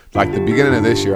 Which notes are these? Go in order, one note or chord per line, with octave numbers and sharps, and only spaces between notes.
G1 G2 D3 F4
G4
D#4
G1 G2 D3 F4
G4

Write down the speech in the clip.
like the beginning of this year,